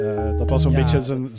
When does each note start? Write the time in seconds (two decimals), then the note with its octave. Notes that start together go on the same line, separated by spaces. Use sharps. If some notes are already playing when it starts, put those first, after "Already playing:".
Already playing: G#4
0.18 D#2
0.49 D#3
0.79 A#2